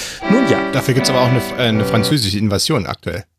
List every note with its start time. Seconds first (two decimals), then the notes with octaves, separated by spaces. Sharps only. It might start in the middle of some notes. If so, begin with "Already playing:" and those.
0.21 G3 C#4 E4 G4
0.94 G3 B3 E4 G4 C#5
1.69 B2 F#3 C#4 G4 B4